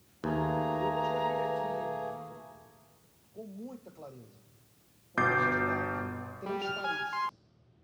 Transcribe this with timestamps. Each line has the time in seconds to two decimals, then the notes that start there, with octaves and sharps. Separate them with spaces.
0.24 D#2 A3 A#3 G#4 B4 A#5
5.17 G1 B2 D6 G6 A6 C7
6.46 G3
6.62 F6
6.84 G#5
7.13 C6